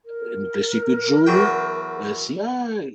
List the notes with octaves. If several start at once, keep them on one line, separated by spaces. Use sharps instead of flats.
A#4
E2 F#3 G5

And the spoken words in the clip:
eh, no princípio de julho, assim, ah,